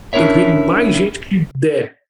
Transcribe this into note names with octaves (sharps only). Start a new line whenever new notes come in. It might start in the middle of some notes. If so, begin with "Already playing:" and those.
C#4 D4 E4 A#4 C#5 E5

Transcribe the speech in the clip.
tem que vir mais gente que der.